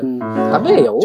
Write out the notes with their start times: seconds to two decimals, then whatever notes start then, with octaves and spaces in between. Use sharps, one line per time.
0.21 A2
0.35 A3 C#4 F#4
0.50 F#1
0.66 E3 A3 F#4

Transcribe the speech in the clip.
Hmm. Tapi ya udah.